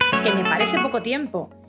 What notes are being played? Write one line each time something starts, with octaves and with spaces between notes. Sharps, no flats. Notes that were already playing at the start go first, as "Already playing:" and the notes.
B4
F#3 A3 C#4 C#5
B4
A4
G#4
F#4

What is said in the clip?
que me parece poco tiempo.